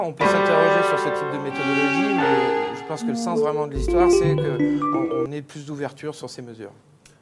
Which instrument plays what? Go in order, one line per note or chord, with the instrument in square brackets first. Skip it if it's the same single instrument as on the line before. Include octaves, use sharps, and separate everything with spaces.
[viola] G3 [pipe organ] F#4 A4 C5 [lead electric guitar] D5 [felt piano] B5
[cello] C#4 G4
[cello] G#4 [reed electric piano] A#4 F#5 A5
[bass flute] A#3
A4
[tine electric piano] G#1
F4
F4
G4
D3
B4
D4
D6
E4
A#4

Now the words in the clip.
On peut s'interroger sur ce type de méthodologie, mais je pense que le sens vraiment de l'histoire, c'est qu'on on ait plus d'ouverture sur ces mesures.